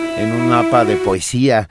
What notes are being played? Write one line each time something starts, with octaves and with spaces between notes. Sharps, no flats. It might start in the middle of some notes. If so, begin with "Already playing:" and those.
Already playing: E4
E4
F#4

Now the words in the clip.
en un mapa de poesía.